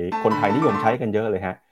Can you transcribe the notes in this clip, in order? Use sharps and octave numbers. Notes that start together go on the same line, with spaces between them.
A3 A5
D3 B5
D3 A5
D6
A3
C6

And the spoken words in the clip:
คนไทยนิยมใช้กันเยอะเลยฮะ